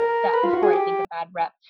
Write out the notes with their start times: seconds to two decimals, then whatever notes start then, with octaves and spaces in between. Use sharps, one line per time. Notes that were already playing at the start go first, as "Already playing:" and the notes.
Already playing: A#4
0.33 B4
0.43 F4
0.53 F#4
0.63 G#4
0.73 G4